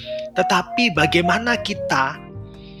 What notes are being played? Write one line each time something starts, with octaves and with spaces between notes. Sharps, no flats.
D#5
F#5
F5
F#5
F5
D#5
C#5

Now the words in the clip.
Tetapi bagaimana kita